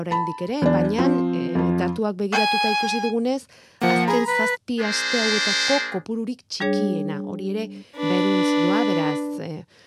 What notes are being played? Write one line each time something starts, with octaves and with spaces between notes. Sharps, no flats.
A5 B5
E2 D4
F3 C4
F2 F3
G#5
F3 A#3 F#5
G#4 A#5 B5
B4
A#3 D4 G#4 C5
G3 D4 G#4 C#5
D4 B4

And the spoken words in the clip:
oraindik ere, baina e, datuak begiratuta ikusi dugunez, azken zazpi aste hauetako kopururik txikiena, hori ere beruntz doa, beraz, e,